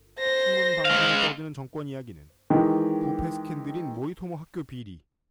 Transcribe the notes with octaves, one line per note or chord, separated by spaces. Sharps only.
C5 A#6
G#3 F5
D#3 E3 G#3 G4